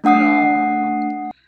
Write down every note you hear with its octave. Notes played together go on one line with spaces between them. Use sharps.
A3 D4 F#5 D#6 C7